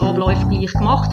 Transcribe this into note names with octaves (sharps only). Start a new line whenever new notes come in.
B2 E3 F3
B1 F#2 A2
G#1